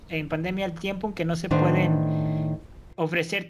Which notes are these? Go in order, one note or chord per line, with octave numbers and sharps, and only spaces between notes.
A2 D#3 B3 D4 C5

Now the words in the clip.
en pandemia al tiempo en que no se pueden ofrecer